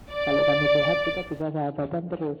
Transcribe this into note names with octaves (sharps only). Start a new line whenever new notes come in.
D5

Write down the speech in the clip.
Kalau kamu sehat, kita bisa sahabatan terus.